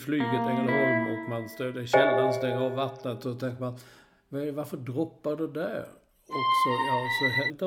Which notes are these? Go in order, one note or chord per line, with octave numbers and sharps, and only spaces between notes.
A#3
E4
G4 C5 D#5 E5 G#5
C6
A#5
B6